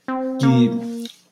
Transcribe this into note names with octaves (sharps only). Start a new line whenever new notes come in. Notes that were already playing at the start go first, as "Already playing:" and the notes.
C4
A#3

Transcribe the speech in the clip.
que